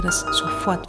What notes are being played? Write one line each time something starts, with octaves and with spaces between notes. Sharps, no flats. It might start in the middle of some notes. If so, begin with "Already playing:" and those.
Already playing: D#6
F6
D#6
D#6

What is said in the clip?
das sofort